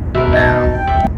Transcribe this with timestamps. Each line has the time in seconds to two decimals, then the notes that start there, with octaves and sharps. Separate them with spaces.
0.15 B2 A#4 B4 E5
0.33 D#4 A5
0.74 G5
0.87 E5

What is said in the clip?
now